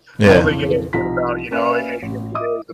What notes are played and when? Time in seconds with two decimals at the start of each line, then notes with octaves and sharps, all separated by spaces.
0.24 B1 F2 C#3 E3
0.93 C2 F3 D#4 F4 A#5 B6
1.51 A#3 C#4 B4 D5 E5 F5
2.03 A1
2.34 D#5 E5 D6 D#6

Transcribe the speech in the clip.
yeah. All they get is about, you know, at the end of the day, is the